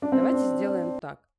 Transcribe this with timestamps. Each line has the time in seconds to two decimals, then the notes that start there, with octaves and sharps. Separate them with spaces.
0.02 D4
0.12 C4
0.32 D4